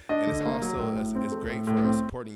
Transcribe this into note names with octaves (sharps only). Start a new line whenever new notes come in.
D4 D#5
D3
A#3
F#3
A2
A2
C4
A3
A2
A2
C4